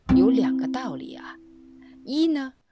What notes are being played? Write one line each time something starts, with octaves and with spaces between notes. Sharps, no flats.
C4 E4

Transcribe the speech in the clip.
有两个道理啊，一呢